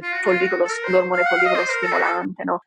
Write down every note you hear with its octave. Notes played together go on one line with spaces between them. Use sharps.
F4
F#4
F#4
F4
F#4
A4
A#4
C5
F5
F#5
F5
D#5
C5
A#4
A4
F#4
A4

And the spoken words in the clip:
follicolo, l'ormone follicolo stimolante, no?